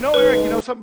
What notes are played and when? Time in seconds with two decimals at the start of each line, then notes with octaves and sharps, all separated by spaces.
0.14 C#3 G#3 D#4 A4 B4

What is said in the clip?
know Eric, you know something